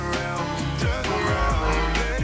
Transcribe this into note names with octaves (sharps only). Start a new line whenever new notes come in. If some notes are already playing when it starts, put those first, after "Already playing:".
E3 D4
F#3 G#3 E4
E3 G3 A#3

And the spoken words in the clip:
around, turn around. Let